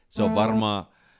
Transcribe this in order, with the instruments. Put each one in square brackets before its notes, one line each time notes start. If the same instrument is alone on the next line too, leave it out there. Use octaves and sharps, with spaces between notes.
[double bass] A3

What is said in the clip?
Se on varmaan,